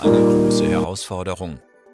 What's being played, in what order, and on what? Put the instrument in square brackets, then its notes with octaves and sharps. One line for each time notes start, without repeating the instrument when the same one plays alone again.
[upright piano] A#2 G3 A#3 D#4